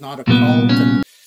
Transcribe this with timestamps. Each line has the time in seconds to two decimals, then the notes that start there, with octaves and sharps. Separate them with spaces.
0.27 C2 A#2 G3 B3
0.69 C#4